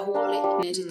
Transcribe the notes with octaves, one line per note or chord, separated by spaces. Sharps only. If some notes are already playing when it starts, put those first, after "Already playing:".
Already playing: G3
D4 A#4 F5
G3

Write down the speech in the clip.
huoli, niin sit mm.